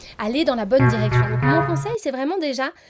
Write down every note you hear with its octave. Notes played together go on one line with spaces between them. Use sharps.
B2
B2
C#3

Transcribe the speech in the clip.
aller dans la bonne direction. Donc mon conseil, c'est vraiment déjà